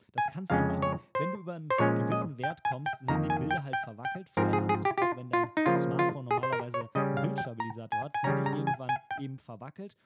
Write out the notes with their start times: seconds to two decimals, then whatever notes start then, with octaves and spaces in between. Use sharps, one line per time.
0.18 G#5
0.50 F2 C#3 G#3 C#4 F5
0.82 C#5
1.15 C5
1.70 C5
1.78 A#2 F3 G#3 C#4 C#5
2.12 D#5
2.43 G5
2.65 G#5
2.86 G5
3.08 F2 D#3 A#3 A#5
3.30 G#5
3.51 G5
3.73 G5
4.05 G5
4.37 G#2 F3 C4 A#4
4.53 G#4
4.69 G#4
4.85 G4
4.98 G4
5.02 F4
5.33 F4
5.57 D#4
5.66 C#3 F3 A#3 F4
5.99 F4
6.31 G#4
6.43 C5
6.53 A#4
6.74 C#5
6.95 C#3 G3 C#4 D#5
7.17 F5
7.38 G5
7.60 A#5
7.92 G#5
8.14 G#5
8.24 C#3 G3 C#4 A#5
8.46 A#5
8.67 G#5
8.89 G#5
9.11 G5